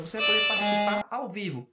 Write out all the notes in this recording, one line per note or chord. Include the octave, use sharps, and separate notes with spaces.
D5 E6
G#3